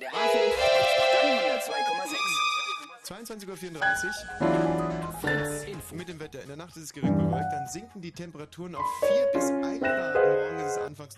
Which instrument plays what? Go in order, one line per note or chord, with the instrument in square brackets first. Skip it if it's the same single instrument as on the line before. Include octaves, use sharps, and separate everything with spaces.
[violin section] G#4 A#4 B4 E5
C5 D5 E5 F5 G5
G#5
D6 D#6
[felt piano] G5 F#6 G#6
E3 F#3 B3 D4 E4 F4
D3 A6
[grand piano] E2 G2 E3
F#5
[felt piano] B5 C6
C#5
C#4 F4
C4 E5 G5 F#6 A#6 E7
G#4 B4 C5 D#5 F5 F#5